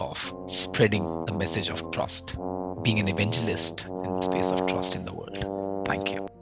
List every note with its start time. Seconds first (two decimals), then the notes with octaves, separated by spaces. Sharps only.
0.19 F#2
0.91 E2
1.28 E2
1.65 E2
2.38 F#2
2.75 E2
3.85 F#2
5.31 G2